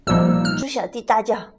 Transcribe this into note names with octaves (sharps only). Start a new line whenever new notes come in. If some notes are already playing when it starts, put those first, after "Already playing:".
C2 A#2 F3 A#3 D#4 E6
F6